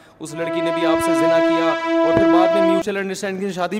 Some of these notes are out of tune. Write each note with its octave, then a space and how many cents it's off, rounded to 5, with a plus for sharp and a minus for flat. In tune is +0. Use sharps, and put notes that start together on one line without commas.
E4 +5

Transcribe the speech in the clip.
اس لڑکی نے بھی آپ سے زنا کیا اور پھر بعد میں میوچل انڈرسٹینڈنگ شادی